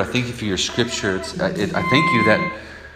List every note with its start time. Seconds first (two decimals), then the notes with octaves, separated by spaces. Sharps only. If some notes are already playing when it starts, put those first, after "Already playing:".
0.69 E5 B5
1.36 E3 F#3
1.78 C6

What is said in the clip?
I thank you for your scripture. Uh, it, I thank you that,